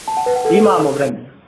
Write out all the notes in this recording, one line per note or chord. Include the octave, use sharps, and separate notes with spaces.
A5
F#5
B4
F#5
A4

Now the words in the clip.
Imamo vremena.